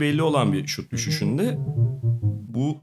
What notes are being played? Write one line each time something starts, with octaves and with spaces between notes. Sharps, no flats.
C3
D3
D#3
D#3
D3
C3
D3
A#2
C3
A#2
G#2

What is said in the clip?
belli olan bir şut düşüşünde. Bu